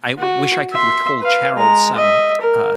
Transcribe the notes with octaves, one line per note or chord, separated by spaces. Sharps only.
F#4
E5 C6
B4 F5
G#3 A#5
D#5 E5
A#4